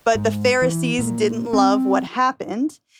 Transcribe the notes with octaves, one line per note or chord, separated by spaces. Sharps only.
G#2
E3
A#2
C4